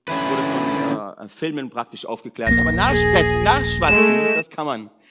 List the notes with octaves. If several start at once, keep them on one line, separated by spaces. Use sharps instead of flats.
D3 C#4 E4 B4
D#1 A#1 A#3 A#6
G#4
G#3 A3 E7